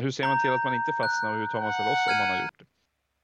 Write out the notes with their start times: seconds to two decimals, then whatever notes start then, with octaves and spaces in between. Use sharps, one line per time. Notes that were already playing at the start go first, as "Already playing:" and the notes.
0.23 A#5 G6
1.03 F#6
1.61 F#5
2.08 F6 G#6 D#7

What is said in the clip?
Hur ser man till att man inte fastnar och hur tar man sig loss om man har gjort det?